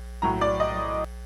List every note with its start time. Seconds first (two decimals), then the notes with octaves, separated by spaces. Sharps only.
0.22 A2 F#3 A#5
0.41 D5
0.60 D#5